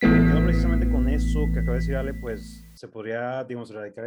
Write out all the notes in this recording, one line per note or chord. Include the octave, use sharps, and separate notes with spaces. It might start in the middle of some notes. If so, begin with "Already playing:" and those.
A1 E3 A3 B3 B6